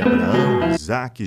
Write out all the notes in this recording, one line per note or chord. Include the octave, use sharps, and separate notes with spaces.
G#3
A3 B3
B2 G#3
F3 E4